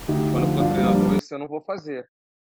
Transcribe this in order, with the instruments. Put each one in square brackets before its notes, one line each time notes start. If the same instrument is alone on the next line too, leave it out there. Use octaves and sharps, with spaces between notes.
[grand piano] D2 D#4 G4
D3 F3
G2 D4 F4
G3 A#3
F3
A#3 D4